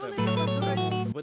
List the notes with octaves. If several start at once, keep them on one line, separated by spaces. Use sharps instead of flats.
A2 F#3 A3 B4
C#5
B4
C#5
G4
F#4
F#4